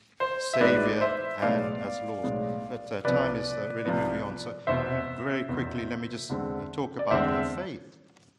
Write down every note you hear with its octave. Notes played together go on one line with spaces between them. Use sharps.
C5
E5
A1 G#2 G#3 B4 D5
C5 E5
B1 A2 G#3 B3 D5 F5
B1 A2 G#3 B3
C2 C3 F3 B3 B4 D5
C2 C3 F3 B3
F1 E2 B2 B3 C5 E5
F1 E2 B2 B3
E2 D3 G#3 C4
D5
E2 D3 G#3 C4 C5 E5